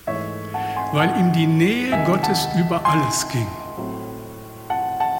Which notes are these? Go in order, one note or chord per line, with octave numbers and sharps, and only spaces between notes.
G#2 E3 A3 C#5 E5
F#5 A5
G#5 C6
F#5 A5
C#2 C3 D#3 E5 G#5
F#5 A5
G#5 C6
A2 F#3 A3 C4 E4
F#5 A5
F#5 A5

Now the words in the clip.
Weil ihm die Nähe Gottes über alles ging.